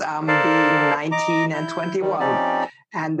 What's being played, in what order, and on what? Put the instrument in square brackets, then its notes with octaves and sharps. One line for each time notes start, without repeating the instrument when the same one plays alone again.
[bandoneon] A4 A#4 C5 D5 F5 A5
D#5 A#5 D6
E4 G6
D#3 G3
F3 C4 C#4 D#4 G4 D5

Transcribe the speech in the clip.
um, being 19 and 21, and